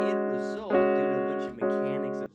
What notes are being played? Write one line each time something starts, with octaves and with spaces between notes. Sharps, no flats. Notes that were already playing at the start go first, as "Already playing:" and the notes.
Already playing: G#3 C#4 F#4
G#3 C#4 F#4
G#3 C#4 F#4